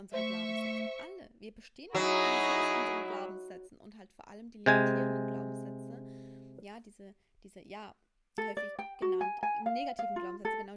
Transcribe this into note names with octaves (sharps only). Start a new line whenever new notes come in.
A3 C5 E5 C#6
F#3 D#4 E4 F#4 G#4
C3 G#3 G#5
A4
D5
G5
F#4
G#5
G#5
F5
F5
F4
A4